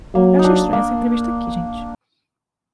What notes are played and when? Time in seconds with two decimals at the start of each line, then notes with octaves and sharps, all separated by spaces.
0.15 F#3 A#3
0.39 D#4
0.44 D4
0.73 A#3